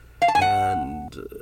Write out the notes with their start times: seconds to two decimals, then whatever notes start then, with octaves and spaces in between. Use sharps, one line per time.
0.22 F5
0.28 A5
0.35 G#5
0.42 F#5